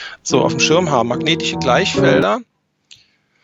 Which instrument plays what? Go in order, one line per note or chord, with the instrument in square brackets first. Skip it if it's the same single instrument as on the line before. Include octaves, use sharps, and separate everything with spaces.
[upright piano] E3 A#3
F#2
E3 A#3
E2
C#3 G3 C#4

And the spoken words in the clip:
so auf dem Schirm haben, magnetische Gleichfelder,